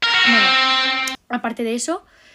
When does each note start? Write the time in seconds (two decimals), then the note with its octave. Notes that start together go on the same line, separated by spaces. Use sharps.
0.03 A#4
0.14 F#4
0.25 C4